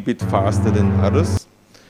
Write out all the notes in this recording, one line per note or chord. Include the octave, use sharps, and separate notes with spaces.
F#2 A2
G2
F#2 A2
F#2
G2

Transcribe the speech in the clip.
bit faster than others.